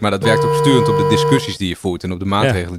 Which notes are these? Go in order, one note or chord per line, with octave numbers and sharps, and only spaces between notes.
D3 A#4 B5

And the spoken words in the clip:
Maar dat werkt ook sturend op de discussies die je voert en op de maatregelen